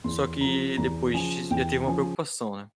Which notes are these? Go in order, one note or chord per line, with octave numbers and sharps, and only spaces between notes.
E2 C6
C#3 F3 A#5
E2 A#5
C#3 F3 G#5
E2 G5
C#3 F3 G#5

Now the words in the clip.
Só que depois já teve uma preocupação, né?